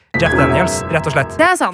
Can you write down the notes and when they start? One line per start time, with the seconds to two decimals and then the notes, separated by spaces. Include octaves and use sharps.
0.14 E1 B6
0.26 G#6
0.32 E2 C#3 F#3
0.38 E6
0.50 F#2 E5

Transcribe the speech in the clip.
Jeff Daniels, rett og slett. Det er sant.